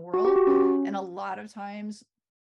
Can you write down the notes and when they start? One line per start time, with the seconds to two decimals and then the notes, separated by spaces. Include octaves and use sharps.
0.14 F#4
0.25 G4
0.36 F#4
0.47 C#4